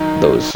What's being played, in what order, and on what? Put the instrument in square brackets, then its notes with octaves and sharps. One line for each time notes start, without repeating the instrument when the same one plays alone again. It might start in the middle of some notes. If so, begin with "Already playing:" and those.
Already playing: [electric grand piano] D#3 F#3 [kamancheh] D#4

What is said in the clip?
those